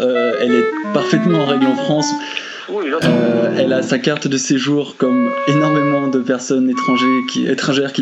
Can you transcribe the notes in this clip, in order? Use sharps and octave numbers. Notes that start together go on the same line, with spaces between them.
E5
G#4
A4
D#4
G#3
F#4
A3
G#4
B3
C#4
C#5
D4
B2 E3 F#3 A3 A4
C#5
C#6